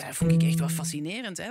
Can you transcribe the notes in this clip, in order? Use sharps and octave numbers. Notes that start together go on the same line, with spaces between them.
E3